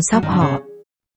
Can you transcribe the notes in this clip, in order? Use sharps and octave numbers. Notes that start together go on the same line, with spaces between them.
F#3
D#3
D3
C#3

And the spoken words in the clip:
sóc họ.